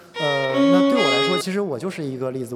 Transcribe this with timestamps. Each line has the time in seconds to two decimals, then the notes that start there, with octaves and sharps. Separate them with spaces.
0.15 A#4
0.52 C#4
0.97 G#4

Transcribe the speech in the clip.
呃，那对我来说，其实我就是一个例子。